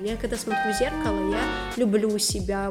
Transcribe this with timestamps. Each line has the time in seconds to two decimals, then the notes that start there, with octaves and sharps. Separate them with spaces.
0.51 D#5 G5
0.89 D#4 D5
1.32 A#3 F#4 A4 C#5